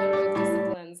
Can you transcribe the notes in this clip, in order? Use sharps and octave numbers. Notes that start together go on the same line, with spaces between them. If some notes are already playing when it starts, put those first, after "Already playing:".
Already playing: G2 G3 A4
G4
A2 G3